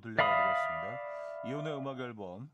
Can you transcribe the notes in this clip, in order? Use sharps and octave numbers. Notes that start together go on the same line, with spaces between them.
D5 E5 F5 B5 D#6